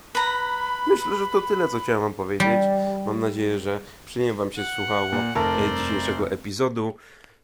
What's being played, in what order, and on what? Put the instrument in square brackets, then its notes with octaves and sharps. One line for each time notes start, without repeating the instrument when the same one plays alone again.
[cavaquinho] B4 A#5 [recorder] B5
[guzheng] G3
[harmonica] F#5
[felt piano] A#2
[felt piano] F1 A#4 A5 [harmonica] C5 D5 A#5